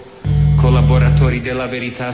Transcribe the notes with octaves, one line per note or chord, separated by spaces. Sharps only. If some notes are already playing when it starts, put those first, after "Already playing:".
C2 G#2 D3